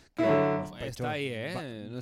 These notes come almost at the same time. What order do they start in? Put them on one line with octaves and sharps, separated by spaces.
E4 F#3 D3